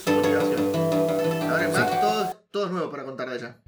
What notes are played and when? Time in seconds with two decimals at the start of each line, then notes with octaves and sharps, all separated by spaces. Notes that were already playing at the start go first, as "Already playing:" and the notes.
0.07 G2 A4
0.23 G2 C#5
0.40 G2
0.57 G2
0.74 E3
0.92 G2
1.08 G2
1.19 A4
1.24 E3
1.31 A4
1.41 G2 G4
1.59 G2
1.75 F#3 F#4
1.87 F#3 F#4 G4
2.08 F#3